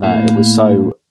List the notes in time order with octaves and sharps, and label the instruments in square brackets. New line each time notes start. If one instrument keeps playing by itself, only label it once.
[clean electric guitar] A2 A#3